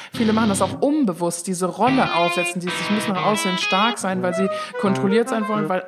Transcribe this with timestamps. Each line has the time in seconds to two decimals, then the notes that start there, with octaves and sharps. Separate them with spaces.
0.15 G2 C3 E3 C4
1.88 D#2 G4
2.06 F4
2.69 E3 D#4
3.17 D#3
3.35 E4
3.63 G#4
4.14 B2
4.31 E5
4.44 D#5
4.74 B4
4.86 C3
5.08 A#4
5.26 C4
5.41 C5
5.55 D#3